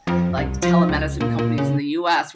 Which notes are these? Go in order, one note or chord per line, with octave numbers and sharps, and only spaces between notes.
F2
C2
F3
C#2
A#2
A#2
C#3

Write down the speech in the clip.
like telemedicine companies in the U.S.